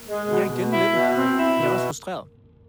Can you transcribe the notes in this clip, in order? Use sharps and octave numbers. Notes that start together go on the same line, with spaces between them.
G#3
B2
B2
E4
B2
C4
E4
B2